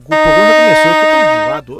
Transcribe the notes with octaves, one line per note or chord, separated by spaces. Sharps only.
D#4